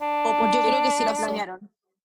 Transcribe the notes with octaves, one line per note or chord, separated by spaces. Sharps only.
D4